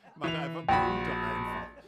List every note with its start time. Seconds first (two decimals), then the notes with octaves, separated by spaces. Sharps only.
0.24 E3 F7
0.69 A#1 F#4 G5 B5